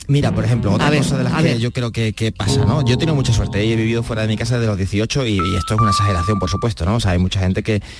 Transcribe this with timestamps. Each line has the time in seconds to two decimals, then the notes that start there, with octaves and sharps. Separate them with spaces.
0.22 G#2 E3 F#3
0.48 B2
0.68 E3 F#3 B3
2.46 E1 C#2
5.39 E6
5.78 D6